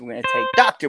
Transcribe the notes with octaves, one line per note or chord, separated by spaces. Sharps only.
C5
C5